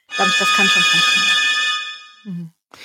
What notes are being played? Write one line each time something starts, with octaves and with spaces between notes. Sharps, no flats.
D#6 F#6 G#6 A6